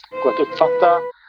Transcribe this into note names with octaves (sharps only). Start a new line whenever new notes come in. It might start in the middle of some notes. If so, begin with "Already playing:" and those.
C5
B4